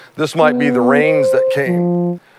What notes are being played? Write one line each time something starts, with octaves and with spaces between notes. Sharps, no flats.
B3
C5
F3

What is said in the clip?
This might be the rains that came.